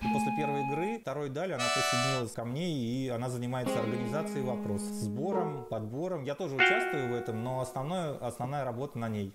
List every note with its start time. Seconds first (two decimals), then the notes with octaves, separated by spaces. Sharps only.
0.02 A3 G#5
1.59 D5 E5 F#5
3.66 G#3 C4
5.32 F#4 A4 A#4
6.59 F4 F#4 F5 G5